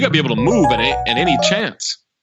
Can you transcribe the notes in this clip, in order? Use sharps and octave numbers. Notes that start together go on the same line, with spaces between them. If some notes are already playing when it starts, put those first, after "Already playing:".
Already playing: A#2 F3
D3
A#1 B4
D5
A#1 G#5
A#5
B1 F#5
G#5
F3
F5
D5
D#5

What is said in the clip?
You got to be able to move at, a, at any chance.